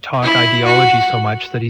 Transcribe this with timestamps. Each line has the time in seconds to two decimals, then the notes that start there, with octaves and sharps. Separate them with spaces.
0.22 E4
0.65 F#4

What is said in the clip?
talk ideology so much that he